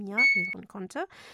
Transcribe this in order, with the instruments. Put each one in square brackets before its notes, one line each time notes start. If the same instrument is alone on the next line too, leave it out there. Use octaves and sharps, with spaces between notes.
[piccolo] C#7